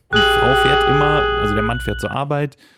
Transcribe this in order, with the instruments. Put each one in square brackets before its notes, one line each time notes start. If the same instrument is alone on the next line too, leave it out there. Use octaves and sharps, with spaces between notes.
[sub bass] A#1 [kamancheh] G4 [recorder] G#4 [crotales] F#6 F#7